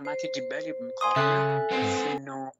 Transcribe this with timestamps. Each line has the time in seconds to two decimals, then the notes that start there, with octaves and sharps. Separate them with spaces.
0.05 C5
1.01 G#5 C6 D#6
1.16 C#3 A4 E5 G#5 F#6
1.71 B3 C4